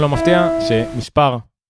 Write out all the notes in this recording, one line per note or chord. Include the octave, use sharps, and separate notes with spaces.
E4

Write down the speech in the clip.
לא מפתיע שמספר